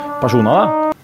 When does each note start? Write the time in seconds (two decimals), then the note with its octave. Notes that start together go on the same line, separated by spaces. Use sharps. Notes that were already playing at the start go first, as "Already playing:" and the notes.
Already playing: D4
0.51 D#4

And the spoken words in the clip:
personer. da.